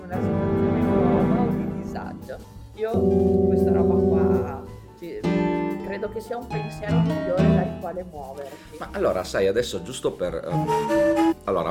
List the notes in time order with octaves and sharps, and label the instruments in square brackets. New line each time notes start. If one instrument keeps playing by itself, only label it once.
[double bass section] F#1 G#2 E3 G3 A3 B3
[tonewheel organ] F2 G#2 F#3 G3 B3
[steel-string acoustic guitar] F3 G3 D4 A4
A4
D#3 G#5
A2 E3 C4
C#4 D#4
E2 F#3 G3 A3 C4
[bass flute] D#3 [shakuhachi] G#5
[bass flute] A4 [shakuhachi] A#5
[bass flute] E4 [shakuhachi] D5
[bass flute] E4
[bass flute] E4 [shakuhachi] G#5